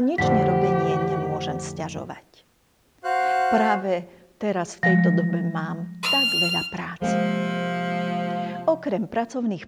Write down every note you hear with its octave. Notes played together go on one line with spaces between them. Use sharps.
F2 A2 D3 G4 C5 F#5 B6
F#4 C5 F5 F#6
F3 G3 G#3 A#6
F6
C3 F3 G#3 A#3 C4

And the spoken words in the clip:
nič nerobenie nemôžem stiažovať. Práve teraz v tejto dobe mám tak veľa práce. Okrem pracovných